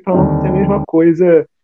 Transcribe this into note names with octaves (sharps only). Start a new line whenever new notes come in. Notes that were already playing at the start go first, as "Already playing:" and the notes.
D#2 D3 G3 C4 D#4